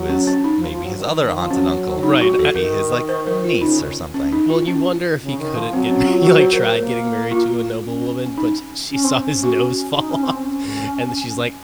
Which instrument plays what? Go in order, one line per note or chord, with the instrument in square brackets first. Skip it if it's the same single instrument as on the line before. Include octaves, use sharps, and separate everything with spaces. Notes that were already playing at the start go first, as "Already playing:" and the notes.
Already playing: [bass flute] F#3
[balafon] C#4
C#4
D#4
[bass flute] F3
F3
F#3
D#3
D#3
F3
[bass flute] F#3 [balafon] C#4
[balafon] D#4
F#4
A4
[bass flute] D#3 [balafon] A#4
[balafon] C5
A#4
F4
[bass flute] C#3 [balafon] D#4
[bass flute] D#3
[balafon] C#4
D#4
F4
C#4
[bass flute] C#3
D#3
F3
[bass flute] F#3 [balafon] C4
[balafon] C#4
F4
F#4
C5
A#4
A#4
[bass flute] A#3
[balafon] F4
[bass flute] C#4
[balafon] D#4
[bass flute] C#4
C4
C#4
[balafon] F#4
[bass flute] D#4
C#4
C4
C#4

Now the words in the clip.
his maybe his other aunt and uncle, Right. I- maybe his like niece or something. well, you wonder if he couldn't get he like tried getting married to a noble woman, but she saw his nose fall off, and she's like,